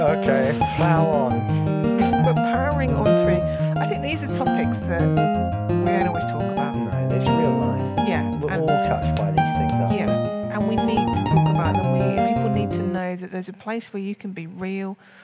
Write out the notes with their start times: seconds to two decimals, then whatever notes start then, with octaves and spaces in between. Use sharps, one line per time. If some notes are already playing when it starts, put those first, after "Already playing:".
Already playing: F5
0.08 G3
0.26 A#3
0.44 A#2
0.60 D#2 G#5
0.78 D#3
0.96 G3
1.13 A#3
1.30 G#2 G5
1.49 D#3
1.67 G3
1.84 A#3
2.00 F2 G5
2.13 G5
2.18 D#3
2.24 G#5
2.36 A#3 F5
2.54 F2
2.71 D#2
2.88 C#3
3.06 F3 D#5
3.24 D#2
3.41 D#2
3.59 D#3
3.76 G#3 F5
3.94 D#2
4.12 G#2
4.29 F3
4.46 A#3 G5
4.64 G#2
4.82 F2
4.99 D#3
5.17 G#3 F5
5.34 F2
5.52 G#2
5.69 F3
5.86 G#3 F5
6.01 G#2 G5
6.15 F5
6.22 A#2
6.40 G3
6.57 A#3 G#5
6.74 A#2
6.92 C3
7.10 G3
7.27 A#3 A#5
7.44 C3
7.62 G2
7.79 G3
7.97 A#3 G#5
8.14 G2
8.32 D#2
8.50 C#3
8.68 G3 F5
8.85 D#2
9.02 D#2
9.19 D#3
9.38 A#3 G5
9.55 D#2
9.72 A#2
9.90 G#3
10.08 A#2 D#5
10.25 G#3
10.43 A#2
10.60 G3
10.78 A#3 G#5
10.88 A#5
10.95 A#2 G#5
11.08 A#5
11.13 G2 G#5
11.26 A#5
11.31 D#3
11.37 G#5
11.46 G3 A#5
11.55 G#5
11.65 G2 A#5
11.75 G#5
11.83 C3
12.00 G3
12.18 A#3 F5
12.36 C3
12.54 G2
12.71 F3